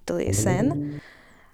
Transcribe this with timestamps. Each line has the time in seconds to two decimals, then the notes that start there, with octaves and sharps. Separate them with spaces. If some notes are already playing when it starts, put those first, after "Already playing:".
0.27 G2
0.38 A2
0.49 C3
0.59 D3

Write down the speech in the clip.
to je sen,